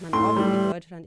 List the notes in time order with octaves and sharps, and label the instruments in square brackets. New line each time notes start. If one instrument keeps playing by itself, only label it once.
[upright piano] A2 C6
G3